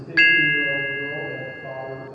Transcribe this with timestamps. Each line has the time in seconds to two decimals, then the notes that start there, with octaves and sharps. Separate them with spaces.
0.17 G#6 C7 E7 F7